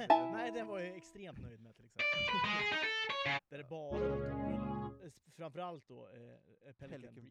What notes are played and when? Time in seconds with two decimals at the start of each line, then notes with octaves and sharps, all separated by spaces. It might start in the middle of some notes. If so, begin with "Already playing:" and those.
0.10 E4 E5 G#5 A5
2.00 D5
2.13 D5
2.29 B4
2.44 G#3
2.59 G#4
2.72 D#4
2.84 A4
3.10 C#5
3.26 C#3
3.89 C#2 A#2 G#3 C#4 G#4